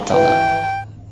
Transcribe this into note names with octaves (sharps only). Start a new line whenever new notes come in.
E3 G5